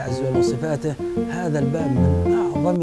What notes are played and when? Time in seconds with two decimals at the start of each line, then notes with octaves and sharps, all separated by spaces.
0.07 C3
0.34 F4
0.47 A#3
0.99 F4
1.17 A#3
1.61 A#3
1.80 C#4
1.96 F2
2.25 F4
2.55 D4